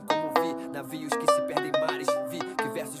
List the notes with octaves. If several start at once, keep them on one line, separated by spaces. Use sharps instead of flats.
D#4
E3
A#3
D5
F#4
D#5
F#4
D5
F#4
A3